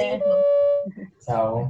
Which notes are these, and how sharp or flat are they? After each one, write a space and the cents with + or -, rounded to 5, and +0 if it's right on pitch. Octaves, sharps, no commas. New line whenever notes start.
D5 -45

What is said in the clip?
te dijo. Chao.